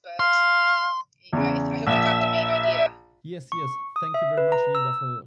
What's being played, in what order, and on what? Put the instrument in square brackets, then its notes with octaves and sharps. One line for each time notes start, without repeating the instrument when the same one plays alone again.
[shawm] F5 [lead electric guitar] C6
[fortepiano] E2 C#3
[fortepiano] A#1 [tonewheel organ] E5
[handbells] C#6
D#6
E5
B4
A#5
E6